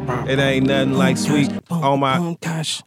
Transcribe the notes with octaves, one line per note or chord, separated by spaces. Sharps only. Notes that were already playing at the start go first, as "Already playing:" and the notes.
Already playing: D#2 C#3 G3
G#2 G3 A#3 D#4